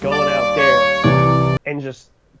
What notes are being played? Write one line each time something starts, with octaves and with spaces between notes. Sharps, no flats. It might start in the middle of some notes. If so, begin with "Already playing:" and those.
Already playing: D#2 G3
D5
C#5
C2 C3 E3 D5